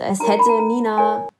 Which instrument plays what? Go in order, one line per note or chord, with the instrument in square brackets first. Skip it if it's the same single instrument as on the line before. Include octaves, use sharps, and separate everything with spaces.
[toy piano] D#4 F#4 A#4 C#5 A#5
A#5
B5
A#5
A#5
E4 A#4 C#5 G#5